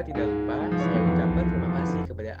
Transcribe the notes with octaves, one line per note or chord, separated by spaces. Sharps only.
G#2 G#3
G#3
F3
E3
F2 F3
E2 E3
F3
E3
D3